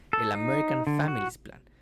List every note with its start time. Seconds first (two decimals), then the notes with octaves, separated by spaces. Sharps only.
0.13 A4
0.35 D#4
0.87 D3
1.08 F#4